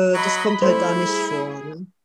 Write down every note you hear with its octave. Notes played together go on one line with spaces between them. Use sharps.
F#3 D#5 B5
G3 A3 E4 A4 C5
G#4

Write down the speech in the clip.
das kommt halt da nicht vor. Ne?